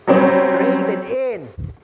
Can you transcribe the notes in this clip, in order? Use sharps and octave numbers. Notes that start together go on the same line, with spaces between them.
F#3 G3 C4 C#4